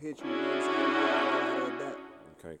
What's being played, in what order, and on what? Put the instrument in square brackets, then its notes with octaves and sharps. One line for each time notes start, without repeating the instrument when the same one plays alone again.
[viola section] C#4 D4 E4 F#4 G#4